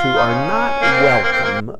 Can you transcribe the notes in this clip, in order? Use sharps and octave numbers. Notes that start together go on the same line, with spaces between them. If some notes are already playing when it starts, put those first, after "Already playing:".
Already playing: F4
D#4
C#4
A#3
C4
A#3
C4
A#3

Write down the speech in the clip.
who are not welcome